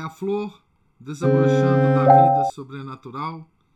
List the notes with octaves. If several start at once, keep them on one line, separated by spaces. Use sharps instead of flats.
C#3 C4
C#5 F5 G5